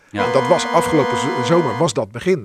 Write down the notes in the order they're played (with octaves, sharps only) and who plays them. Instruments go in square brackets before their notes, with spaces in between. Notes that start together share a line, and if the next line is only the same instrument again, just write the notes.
[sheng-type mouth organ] A#3 B3 B4 C6